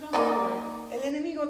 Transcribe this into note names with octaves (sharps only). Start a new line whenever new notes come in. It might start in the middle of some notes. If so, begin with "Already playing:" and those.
A#3 D#4 D5